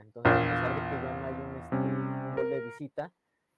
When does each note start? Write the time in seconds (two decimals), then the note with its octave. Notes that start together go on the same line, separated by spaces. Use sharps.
0.25 A#1 E2 F5 G#6
1.72 C3 G3 C#4
2.37 A#4